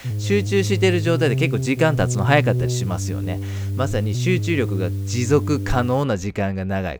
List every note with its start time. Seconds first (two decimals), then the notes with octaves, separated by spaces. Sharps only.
0.04 B2
0.10 G#2
0.23 G#2
0.34 G2
0.46 G#2
1.06 B2
1.24 B2
1.29 C3
1.53 C3
1.76 B2
1.88 B2
2.00 B2
2.86 G#2
2.96 G2
3.91 G#2
4.14 B2
4.38 G#2
4.57 G2
4.63 G#2
4.86 G2